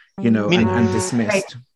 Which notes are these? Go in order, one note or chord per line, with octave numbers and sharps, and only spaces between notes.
G3
G2 F#3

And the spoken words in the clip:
you know, I mean, and, and dismissed.